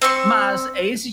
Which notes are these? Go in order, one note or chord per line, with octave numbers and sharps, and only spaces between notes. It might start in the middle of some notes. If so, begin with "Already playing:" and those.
C4 C6 C#6